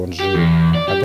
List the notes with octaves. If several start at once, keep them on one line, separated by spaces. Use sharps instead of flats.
G4
E2
D5
G4